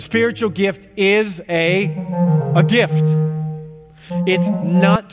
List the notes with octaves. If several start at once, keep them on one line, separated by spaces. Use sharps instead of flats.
G#2
D#3
D#3
F#3
F3
D#3
C#3
D#3
D#3
F3
F3
G#3
F#3
F3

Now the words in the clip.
spiritual gift is a, a gift. It's not